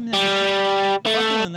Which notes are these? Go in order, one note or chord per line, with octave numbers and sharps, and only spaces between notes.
G3
A3